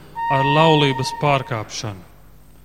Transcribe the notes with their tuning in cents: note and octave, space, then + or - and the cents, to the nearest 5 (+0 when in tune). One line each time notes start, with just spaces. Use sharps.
A#5 -5
A#5 -35